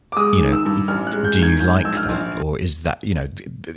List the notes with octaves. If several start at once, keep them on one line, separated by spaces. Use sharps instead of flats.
D6
G#3 D#6
D#3
E6
G2
A1 F6
F#6
G#3
G6
D#3
G#6
G#2 G6
A#1 E6
F6
A#1